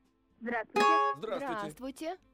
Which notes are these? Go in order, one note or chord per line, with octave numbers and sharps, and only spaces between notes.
G#4 C#5